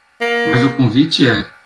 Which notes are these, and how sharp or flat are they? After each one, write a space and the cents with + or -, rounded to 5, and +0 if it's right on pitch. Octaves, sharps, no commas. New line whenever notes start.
A#3 +20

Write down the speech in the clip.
Mas o convite é: